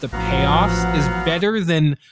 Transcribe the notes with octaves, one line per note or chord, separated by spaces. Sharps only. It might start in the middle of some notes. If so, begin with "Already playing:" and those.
A1 F3 F#3 B3 F5 F#5 A#5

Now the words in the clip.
the payoffs is better than